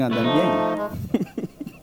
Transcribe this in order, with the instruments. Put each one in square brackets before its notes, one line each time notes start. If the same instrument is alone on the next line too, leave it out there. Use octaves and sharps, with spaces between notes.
[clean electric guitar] C2 A3 B4
[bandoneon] F3 A3 [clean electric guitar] D#4
[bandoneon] G#3